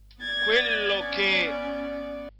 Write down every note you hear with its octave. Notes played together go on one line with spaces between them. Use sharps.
B3 D5 G#6 A6
C#4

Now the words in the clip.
quello che